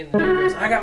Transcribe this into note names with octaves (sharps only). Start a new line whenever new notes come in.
G#3
E4
F#4